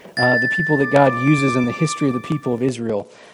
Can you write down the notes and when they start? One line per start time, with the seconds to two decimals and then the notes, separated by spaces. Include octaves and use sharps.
0.17 A6
0.83 D6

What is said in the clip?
uh, the people that God uses in the history of the people of Israel.